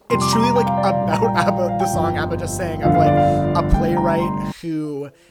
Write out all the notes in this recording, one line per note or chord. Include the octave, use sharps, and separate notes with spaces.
F2 C3 G3 C6
D6
A#5
A#5
G5
F5
D5
F5
A#1 A#2 G3
A#5
G5
F5
D5
F5
F5
G5
G1 F2 F3
G1 F2 D3 F3 F5
F5
D5
F5
F1 F2 D3 G3 G5
A#5
C6